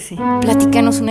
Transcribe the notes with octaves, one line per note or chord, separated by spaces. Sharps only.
G#2 B3
C#4